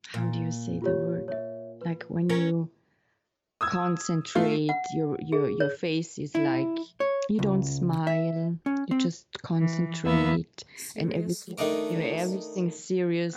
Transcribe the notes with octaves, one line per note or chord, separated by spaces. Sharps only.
A#2
F4 G4 C#5
C#5 E5
B4
C#4 A#4
D#6 E6 G#6
A3 F4
F#5
G#4
C#5
E4
C#5
C#2
E5
C#4
C4
E3
E2 F3 A#3 B3 E5
D#3 A3 D4 D#5 D6